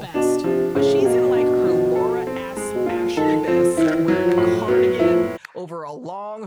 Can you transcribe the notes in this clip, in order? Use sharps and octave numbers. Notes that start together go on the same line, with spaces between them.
B2 D4
C3 F3
A2 C#3
C3
B2 A#3
D4
F3
A4
C4
G#3
B2
A#2 F4
D#3 A4
F3 C4
E3 E4
D#3
E3
F#3
F3
A2
F#3 B3
F3 E4